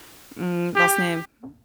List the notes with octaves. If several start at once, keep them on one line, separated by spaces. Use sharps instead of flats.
G4